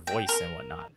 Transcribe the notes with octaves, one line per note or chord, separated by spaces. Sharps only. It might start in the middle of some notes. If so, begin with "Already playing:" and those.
G5
A#4